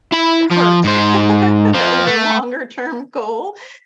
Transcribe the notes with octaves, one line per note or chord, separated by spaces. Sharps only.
E4 B5
F3
G#2 C5
F3 C4
A3